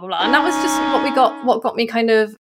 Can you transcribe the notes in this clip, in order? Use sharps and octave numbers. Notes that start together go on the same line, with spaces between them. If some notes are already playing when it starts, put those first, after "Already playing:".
C#4 D#4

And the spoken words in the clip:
blah blah. And that was just what we got what got me kind of